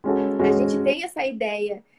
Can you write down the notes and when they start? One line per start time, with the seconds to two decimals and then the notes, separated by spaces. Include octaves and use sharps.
0.04 G#3 C#4 F#4 A4
0.39 G#3 C#4 F#4 A4